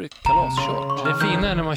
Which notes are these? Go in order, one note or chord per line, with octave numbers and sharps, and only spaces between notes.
C#3 A#5
C3
C#3 C6
C#6
F6
D#3 G6
C#3
D#3